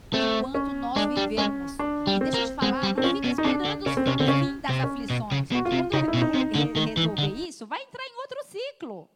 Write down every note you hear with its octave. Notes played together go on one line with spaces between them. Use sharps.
A3 C4
C#4
G#3 D4
G3
G#3 C#4
D4
G3
C4
A#3
G#3 C4
G3
C4
F3 C#4
B2
D#4
C3 D4
D3
C#3 C#4
C4
C3 C#4
D3 C4
C#3 C#4
C3
C#4
B2
C#3
B2
F#4
F4
C3
C#3 D#4
E4
B2
D#4
C3
D3
D#3
E3
D3